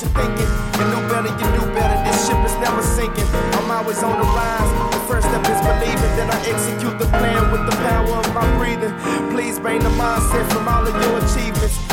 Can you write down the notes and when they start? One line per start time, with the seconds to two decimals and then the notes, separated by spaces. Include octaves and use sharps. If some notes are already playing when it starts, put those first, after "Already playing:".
0.15 A#2 G#3 D6
0.79 A#2 G#3 D#6
1.10 D6
1.42 G#2 G3 A#3 A#5
1.76 G#5
1.84 G5
2.06 G#2 G3 A#3 G#5
2.27 A#5
2.48 A#5
2.69 G#2 F3 A#3 D6
3.01 D6
3.33 G#2 F3 A#3
3.96 G#2 G3 A#3 A#5
4.13 G#5
4.21 A#5
4.28 C6
4.59 G#2 G3 A#3 C6
4.76 A#5
4.81 C6
5.22 F2 D#3 G3 A#5
5.44 G5
5.65 D#5
5.87 F2 D#3 G3
6.50 A#2 G#3
7.13 A#2 G#3 F5
7.35 D#6
7.56 D#6
7.77 C3 F3 A#3
8.41 C3 F3 A#3
9.04 F2 D3 G3 A#3 D6
9.67 F2 D3 G3 A#3
10.04 D#6
10.18 D6
10.31 C3 F3 G#3 C6
10.52 D#6
10.73 D6
10.94 C3 F3 G#3 D#6